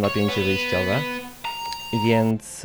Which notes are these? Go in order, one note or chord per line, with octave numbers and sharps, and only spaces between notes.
C#5
B3
A#5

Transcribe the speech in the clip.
napięcie wyjściowe. Więc